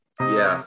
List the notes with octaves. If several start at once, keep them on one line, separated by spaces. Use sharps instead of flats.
C3 D#5
C#5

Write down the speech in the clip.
Yeah.